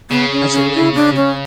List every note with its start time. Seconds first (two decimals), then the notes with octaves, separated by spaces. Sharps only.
0.10 C#3 B3
0.32 C#4
0.52 C#4
0.75 E4
0.95 D4
1.16 C#4